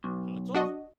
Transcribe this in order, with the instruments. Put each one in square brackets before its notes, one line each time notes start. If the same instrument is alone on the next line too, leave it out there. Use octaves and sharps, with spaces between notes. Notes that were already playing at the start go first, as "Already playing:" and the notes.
[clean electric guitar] B1
[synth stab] D4 F#4 D#5